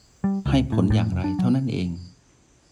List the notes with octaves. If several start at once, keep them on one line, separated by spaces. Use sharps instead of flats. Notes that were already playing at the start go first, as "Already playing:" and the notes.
G3
C#2
A2
A2
F1
D4
F#3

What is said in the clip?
ให้ผลอย่างไรเท่านั้นเอง